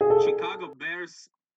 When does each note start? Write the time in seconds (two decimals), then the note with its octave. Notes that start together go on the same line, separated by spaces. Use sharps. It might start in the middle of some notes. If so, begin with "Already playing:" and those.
0.01 G#4
0.10 A4